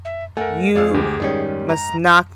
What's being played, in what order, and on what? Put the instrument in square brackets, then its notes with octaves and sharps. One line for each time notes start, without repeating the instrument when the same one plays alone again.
[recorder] E5
[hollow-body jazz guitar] A3 [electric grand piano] A#4 E5 G#5 [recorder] F#5
[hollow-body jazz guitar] F2 F3 [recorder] G#4 [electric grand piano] D5 F5 E6
[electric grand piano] D2 G4
[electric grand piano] G#2 [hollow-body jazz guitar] D#3 G3 C#4
[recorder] A#5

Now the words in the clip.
you must knock